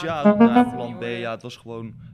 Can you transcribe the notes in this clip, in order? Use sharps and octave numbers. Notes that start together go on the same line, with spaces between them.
G#3
A#3
B3